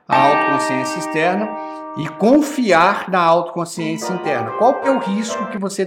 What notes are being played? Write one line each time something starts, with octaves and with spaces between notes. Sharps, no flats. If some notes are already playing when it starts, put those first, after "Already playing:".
D#4 G4 A5
A3 B5
F4 F#4 A#4 B4 D5 D#5
F#4 G4
G4 C5
A#4 B4 D5 G#5 A#5
A#3 C5 D5 E5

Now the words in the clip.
a autoconsciência externa e confiar na autoconsciência interna. Qual que é o risco que você